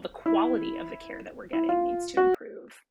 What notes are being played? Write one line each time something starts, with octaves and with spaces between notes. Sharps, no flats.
E4
E4
F4
F#4